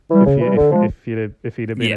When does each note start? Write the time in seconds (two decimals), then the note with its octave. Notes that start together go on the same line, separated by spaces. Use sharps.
0.09 E3 G3
0.25 C#3
0.39 E3 G3
0.56 D3
0.71 F3 G#3